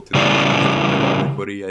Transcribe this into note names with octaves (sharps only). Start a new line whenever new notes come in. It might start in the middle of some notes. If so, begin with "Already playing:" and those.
C#3 E3 G3 D5